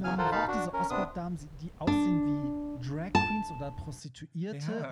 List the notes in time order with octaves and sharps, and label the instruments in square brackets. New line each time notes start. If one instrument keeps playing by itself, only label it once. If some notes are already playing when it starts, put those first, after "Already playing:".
[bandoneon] E2 C#3 F#3 G#5 F6
F4 A4 A#4 C5 F#5
B2 D#3 D#4 F5 A5 B5
D4 F#4
C#4 A#4
C3 B3 D4 D#6
[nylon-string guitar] D4
A5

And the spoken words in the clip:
Man braucht diese Ostblock-Damen, die aussehen wie Drag Queens oder Prostituierte Ja.